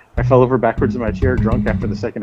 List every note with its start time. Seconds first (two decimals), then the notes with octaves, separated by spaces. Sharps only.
0.17 B2
0.78 G#2
1.07 F#2
1.22 F#2
1.37 G#2
1.52 G#2
1.67 F#2
1.82 G#2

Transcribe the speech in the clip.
I fell over backwards in my chair, drunk after the second